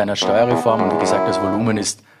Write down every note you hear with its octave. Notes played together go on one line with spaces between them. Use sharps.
F#2 B3
E2
G#3
F#2
E2
F#2
E4
A2